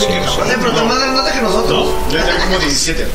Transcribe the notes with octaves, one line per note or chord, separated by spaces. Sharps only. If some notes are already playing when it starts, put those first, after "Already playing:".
Already playing: G3 A4 C5 D5
B3 B4
E4 A4
G3
F#3
A3
D4 G4